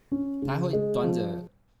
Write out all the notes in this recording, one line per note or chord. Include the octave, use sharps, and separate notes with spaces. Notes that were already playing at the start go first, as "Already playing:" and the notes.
C#4
C#3
G#3
F3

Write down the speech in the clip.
她会端着